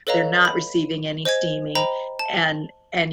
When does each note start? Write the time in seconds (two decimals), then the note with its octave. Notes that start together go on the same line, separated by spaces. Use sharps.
0.07 A4 B4 C#5 D#5 F5 A#5
0.45 B5
1.25 C5 D#5 G#5 G#6
1.75 C5 D#5 G5 A#5 B5
2.19 A5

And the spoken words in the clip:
They're not receiving any steaming and and